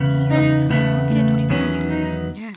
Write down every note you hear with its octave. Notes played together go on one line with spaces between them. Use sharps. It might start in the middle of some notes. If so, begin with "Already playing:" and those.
Already playing: E2 C#3 B3
D#4
E2 C#3 A3 B3
A3
E2 D#3 F#3 B3 C#4
D#4